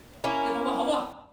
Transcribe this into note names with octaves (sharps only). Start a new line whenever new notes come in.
A#3 C#4 E4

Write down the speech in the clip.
这方法好不好？